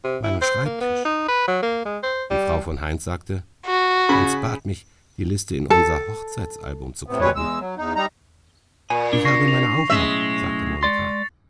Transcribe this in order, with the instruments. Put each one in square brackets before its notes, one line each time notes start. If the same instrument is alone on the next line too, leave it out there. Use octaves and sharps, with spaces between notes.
[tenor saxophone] C3
E4
C5
A#3
B3
D#4
B4
F#3
A#3
G#3
C5
G3
[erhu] F#4
[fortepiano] C#3 B5
[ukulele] A4
[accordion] A2 C3 B3
D#2 B2 G3 G#3 B4 C#5
E2 G#3 E6
F#3
E2 D#4
G3 D#4 A#5
[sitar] A#2 [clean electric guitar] G#5
[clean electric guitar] D4
[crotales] C#6 A#6 C7
F7
[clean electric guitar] B1 A2 C#4 [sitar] G#3 E5
[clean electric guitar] G#3 D5 C6 [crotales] A6 C#7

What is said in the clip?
meinem Schreibtisch. Die Frau von Heinz sagte, Heinz bat mich, die Liste in unser Hochzeitsalbum zu kleben. Ich habe meine auch noch, sagte Monika.